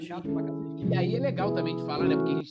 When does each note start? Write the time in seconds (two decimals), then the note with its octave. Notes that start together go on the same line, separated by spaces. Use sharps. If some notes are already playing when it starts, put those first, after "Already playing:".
0.24 D#3 G#3 C#4 E4 A4
0.82 C3 F3 G#3
1.39 B3 E4 G#4
1.97 E3 A3 C#4 F#4 A#4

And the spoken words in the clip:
chato e, pra cacete. E aí é legal também de falar, né? Porque a gente